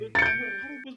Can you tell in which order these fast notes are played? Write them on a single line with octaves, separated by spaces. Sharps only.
A6 C#7 G6 D7